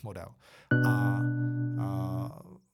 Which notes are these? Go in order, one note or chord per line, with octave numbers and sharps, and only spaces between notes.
B2 D4 F#6